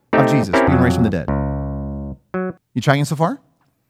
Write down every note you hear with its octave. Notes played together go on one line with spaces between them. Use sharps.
A3 C4 D#4 G4
C4 C#4 E4 G4 A#4
F2 F#3
C#2
F#3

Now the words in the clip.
of Jesus being raised from the dead. You tracking so far?